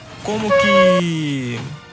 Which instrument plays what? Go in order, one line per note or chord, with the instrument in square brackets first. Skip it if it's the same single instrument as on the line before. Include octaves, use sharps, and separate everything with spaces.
[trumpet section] C#5